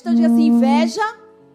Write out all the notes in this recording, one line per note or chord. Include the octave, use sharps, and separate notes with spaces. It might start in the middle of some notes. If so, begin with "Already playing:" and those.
A#3